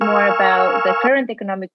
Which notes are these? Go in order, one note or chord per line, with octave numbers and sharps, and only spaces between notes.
A#4 F5 G#5 C#6 E6 F6